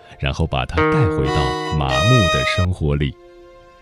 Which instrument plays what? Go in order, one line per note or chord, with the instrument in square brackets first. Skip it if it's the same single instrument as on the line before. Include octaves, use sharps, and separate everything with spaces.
[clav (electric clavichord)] D#3
[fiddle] F#4 B5
D#5 D#6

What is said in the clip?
然后把它带回到麻木的生活里。